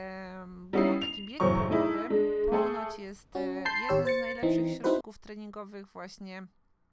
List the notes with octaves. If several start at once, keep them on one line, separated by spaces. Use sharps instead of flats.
G3 B3 C#4 D#4 E4 C7
F7
F#1 E2 A2 F#3 C5 C#6
A3 D#4 E4 G#4
G#3 D4
A3 G#4 A4
C#4 F#4
A5 B5 C6 G6 C7
A1 D#3 G4 C#5 E6
C5 A6 C#7
E3 C4 D#4
C4 D#4 E4 F#4 B4 C5